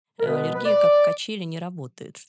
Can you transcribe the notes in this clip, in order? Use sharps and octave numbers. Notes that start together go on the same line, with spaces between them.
A#4
B2 G#3 B3 B4
B4
D5